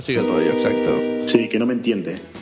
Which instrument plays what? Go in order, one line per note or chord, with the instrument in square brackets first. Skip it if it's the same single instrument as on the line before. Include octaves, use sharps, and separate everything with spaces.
[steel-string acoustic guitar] B3 D#4 [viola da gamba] G4 A#4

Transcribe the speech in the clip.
sigue el rollo, exacto. Sí, que no me entiende.